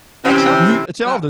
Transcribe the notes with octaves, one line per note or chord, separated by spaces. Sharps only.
C3 E3 C4 C#4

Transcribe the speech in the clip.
Exact. Nu hetzelfde.